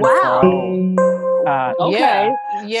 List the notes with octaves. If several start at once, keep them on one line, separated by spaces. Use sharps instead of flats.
C5
F#3
C5
G#5